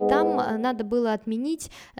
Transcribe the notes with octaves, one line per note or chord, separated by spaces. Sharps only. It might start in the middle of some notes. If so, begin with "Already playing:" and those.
Already playing: G#2 G#3 B3